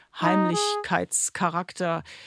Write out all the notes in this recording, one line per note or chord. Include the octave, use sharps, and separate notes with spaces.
D#4
G#4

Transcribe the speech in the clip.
Heimlichkeitscharakter,